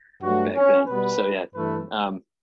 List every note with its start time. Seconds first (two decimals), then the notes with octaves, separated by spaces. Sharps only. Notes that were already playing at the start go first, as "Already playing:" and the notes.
0.22 G2 F#3 A3 F#4
0.55 C#4
0.88 B2 G3 B3 B4
1.54 G2 E3 A3 B4